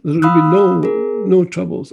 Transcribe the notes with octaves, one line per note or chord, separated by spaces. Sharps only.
F5 B5 D#6 E6 F#6
G#4 A#4